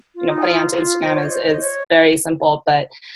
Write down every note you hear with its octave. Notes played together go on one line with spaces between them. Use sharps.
F4
D#4
F4
F4
C5
C#5
D#5
C5
D#5
C#5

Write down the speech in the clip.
you know putting onto instagram is is very simple but